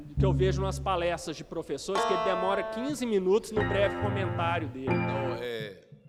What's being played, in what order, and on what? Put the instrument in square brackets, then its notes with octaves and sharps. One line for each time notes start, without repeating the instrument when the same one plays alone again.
[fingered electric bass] C#2 C#3 C4
[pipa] A3 A#3
[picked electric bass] A1 [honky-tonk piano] F2 A#6
[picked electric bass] G2 A#2
[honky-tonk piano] F2 F3 D7 [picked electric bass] A#2 A3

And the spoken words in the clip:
que eu vejo nas palestras de professores, que ele demora 15 minutos no breve comentário dele. Não, é,